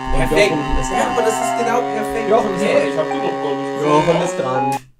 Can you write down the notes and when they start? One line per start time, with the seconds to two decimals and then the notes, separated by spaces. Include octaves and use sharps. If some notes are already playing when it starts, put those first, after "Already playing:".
Already playing: C3 G5
0.94 F#5
1.18 E5
1.42 F5
1.66 C#3 F#5
3.11 G5
3.83 F3
4.19 F#3
4.55 C#3 G#5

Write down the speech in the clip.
Und Perfekt. Jochen ist ja, dran. aber das ist genau perfekt. Jochen ist Hä? dran. Ich hab doch noch gar nicht Jochen ist dran.